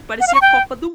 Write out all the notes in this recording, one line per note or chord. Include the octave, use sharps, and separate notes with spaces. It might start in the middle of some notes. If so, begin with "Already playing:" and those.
F#5
F5
C#6
G5